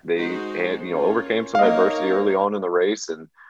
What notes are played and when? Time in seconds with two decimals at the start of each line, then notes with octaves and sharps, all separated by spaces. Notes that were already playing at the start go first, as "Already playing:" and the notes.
0.16 G#3 D#4 F#4 C5
0.88 C#4 F4 A#4 C#5
1.55 F5
1.59 A#3 D#4 A#4 C#5 D#5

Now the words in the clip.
They had you know overcame some adversity early on in the race, and